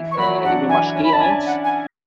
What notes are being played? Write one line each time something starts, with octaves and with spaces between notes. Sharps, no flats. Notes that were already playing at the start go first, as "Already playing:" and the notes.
Already playing: E3 E4
C#6
F#3 F#4 B5
D4 F#5
E3 E4 G#5
C#4 G#5
B5
E4 A5
D4 G#5
F#5
G#5